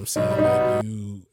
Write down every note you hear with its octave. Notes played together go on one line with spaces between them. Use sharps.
B1 D#4
G3
D#4
B3
B2